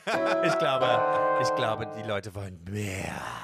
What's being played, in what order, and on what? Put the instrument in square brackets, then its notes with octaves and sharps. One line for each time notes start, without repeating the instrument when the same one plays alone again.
[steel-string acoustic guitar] F#3 E4 [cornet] E5
[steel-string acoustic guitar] D3 D#3 F#5 [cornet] C5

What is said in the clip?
Ich glaube, ich glaube, die Leute wollen mehr.